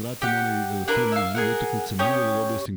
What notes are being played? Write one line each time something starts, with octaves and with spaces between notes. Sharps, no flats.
G4 F#5
D4 E4 A#4 B4
E5 F5
G#4 A#4 F#5
C#4 G4 C#5 D#6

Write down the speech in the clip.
vratim onaj e, film iz druge utakmice ne mogu da objasnim